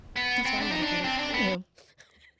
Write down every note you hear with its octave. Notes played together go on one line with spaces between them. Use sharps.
B3
C4
D4
D#4
D4
C4
D4
B3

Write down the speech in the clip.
that's why I'm medicated. Anywho,